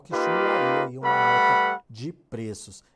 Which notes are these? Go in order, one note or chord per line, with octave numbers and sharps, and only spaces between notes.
A#3 D#4 F4 G4 B4
G3 A3 B4 F#5 B5